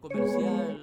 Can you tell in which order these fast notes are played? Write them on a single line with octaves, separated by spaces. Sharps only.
C#5 G#3 B3